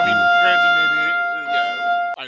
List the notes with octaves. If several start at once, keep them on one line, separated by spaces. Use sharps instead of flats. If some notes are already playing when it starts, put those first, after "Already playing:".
Already playing: F5
F5